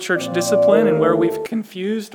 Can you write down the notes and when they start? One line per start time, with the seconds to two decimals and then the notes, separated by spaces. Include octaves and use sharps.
0.14 A#2 F3 C4 D5
0.43 D5
0.70 D#2 D#3 A3 A#4
0.99 A4